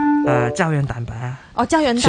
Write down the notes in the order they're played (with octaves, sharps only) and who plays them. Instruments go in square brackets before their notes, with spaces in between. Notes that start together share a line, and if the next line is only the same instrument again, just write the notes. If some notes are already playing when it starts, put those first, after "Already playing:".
Already playing: [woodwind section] D4
D2 D3